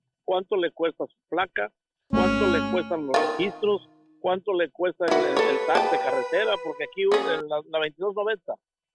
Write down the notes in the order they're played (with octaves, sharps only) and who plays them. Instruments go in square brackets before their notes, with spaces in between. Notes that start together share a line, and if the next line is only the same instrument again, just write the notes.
[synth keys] G#1 [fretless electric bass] A3 [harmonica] C#4
[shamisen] D#3 F4
[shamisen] E4 F#4 [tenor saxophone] B4
[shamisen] A4 C#5
G5 A5
C#4 G#4